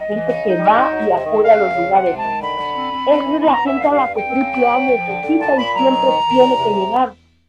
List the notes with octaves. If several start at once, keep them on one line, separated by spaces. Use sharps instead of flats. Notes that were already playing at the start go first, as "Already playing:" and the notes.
Already playing: D#5
E3
C#3
D#4
G3
D#4
F#3
C3
D#3
C#3 F5
F#2
C#3
C3 F#5
G#3
A5
D#3
D3 B5
D3
C4
C4
C4
E3
B3 B5
B3 A#5
E5
D3 F5
G2 F5
G2
G5
C4
C#3
F#3
F#3
F3
D3
D3
A#2 A5
A#2 B5
F#3 A#5
D#3
D#3
D#3
E2
C3
C3